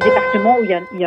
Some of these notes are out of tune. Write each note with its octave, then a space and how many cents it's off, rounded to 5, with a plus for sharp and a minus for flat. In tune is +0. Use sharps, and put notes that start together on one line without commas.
C5 -35